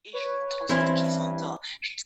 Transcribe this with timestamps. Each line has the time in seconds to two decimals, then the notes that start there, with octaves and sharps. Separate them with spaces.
0.14 B4 C#5
0.69 G2 E3 C4 C#4 E4 C5